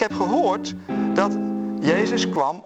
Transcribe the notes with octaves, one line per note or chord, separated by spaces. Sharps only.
F#2 D4
G#3 C4 E4 G4
F#3 A3 C#4 A#4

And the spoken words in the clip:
heb gehoord dat Jezus kwam